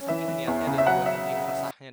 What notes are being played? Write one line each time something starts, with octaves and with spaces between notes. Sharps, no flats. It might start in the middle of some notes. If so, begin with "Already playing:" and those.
Already playing: C#4
E3 E5
E3
E2
C#3
E5
F#3 F#5
E5